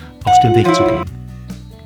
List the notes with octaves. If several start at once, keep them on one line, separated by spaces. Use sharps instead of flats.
F#5
F4
F3 E4 C#5